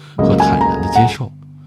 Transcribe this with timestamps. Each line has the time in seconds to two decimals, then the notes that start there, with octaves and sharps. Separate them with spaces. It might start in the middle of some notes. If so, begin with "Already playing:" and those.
0.18 C#2 C#3 F#3 A#3 D#5
0.40 G#5
0.61 A#5
0.95 F#5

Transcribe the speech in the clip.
和坦然的接受。